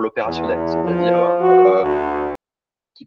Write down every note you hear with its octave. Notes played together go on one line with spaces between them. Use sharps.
E2
F3
F#4
D2